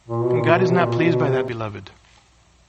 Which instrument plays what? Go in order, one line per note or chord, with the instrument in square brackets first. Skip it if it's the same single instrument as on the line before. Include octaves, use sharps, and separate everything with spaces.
[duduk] A#2
B2
A#2
B2
C3
B2
A#2
B2
B2
C3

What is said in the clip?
And God is not pleased by that, beloved.